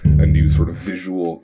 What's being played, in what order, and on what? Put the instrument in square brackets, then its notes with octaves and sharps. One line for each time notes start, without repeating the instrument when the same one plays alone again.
[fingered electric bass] F#1 D2 A2 F#3